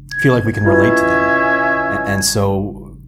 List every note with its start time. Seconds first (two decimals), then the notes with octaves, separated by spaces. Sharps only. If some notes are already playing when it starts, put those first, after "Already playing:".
0.11 G#6
0.65 C#4 E4 F4 B4 D#5 E5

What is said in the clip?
feel like we can relate to them. And so